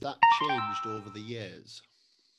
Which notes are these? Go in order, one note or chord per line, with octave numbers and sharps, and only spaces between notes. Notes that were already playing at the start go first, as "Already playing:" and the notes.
A#5
D6
C6
G5
E6